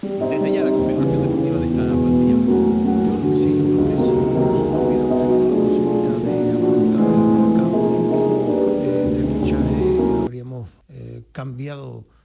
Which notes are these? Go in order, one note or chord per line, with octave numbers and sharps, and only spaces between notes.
G3
C4 D#4
G3
C4 D#4
D#2
C#3 E3
D#2
C#3 E3
E2
B2 G#3
E2
B2 G#3
A2
F#3 A#3 C#4 F#4
A2
F#3 A#3 C#4 F#4
G2
D3 F#3
G2
D3
F#3
C#2
C3 D#3 F#3 A#3
C#2
C3 D#3 F#3 A#3
G#3
B3 D#4 F#4
G#3
B3 D#4 F#4
F#3
A3 D4 F4 G#4
F#3
A3 D4 F4 G#4
A#2
F3 A#3 D4 F#4
A#2
F3 A#3 D4 F#4
A2
E3 G#3 C4
A2
E3 G#3 C4
F3
A#3 D#4 G#4
F3
A#3 D#4 G#4
G3
A#3 D4 G4 B4
G3
A#3 D4 G4 B4
D2
C3 D#3 G#3
D2
C3 D#3 G#3
F#3
A#3 C#4 E4